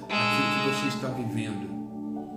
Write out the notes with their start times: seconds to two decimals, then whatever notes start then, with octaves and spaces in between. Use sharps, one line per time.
0.10 G#3 E6